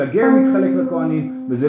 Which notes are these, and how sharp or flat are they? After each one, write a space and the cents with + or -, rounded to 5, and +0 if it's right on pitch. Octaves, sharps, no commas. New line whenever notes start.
C4 +25
C4 -20